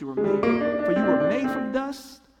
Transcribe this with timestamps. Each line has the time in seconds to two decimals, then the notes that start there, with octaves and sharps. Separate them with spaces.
0.17 G#3
0.24 G3
0.43 A#3
0.61 D4
0.79 D4
0.96 C4
1.04 D4
1.11 C4
1.20 D4
1.44 C4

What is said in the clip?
you were made. For you were made from dust,